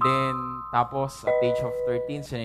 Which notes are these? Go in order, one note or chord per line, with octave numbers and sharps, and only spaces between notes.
C6 D#6 E6
B4 D#5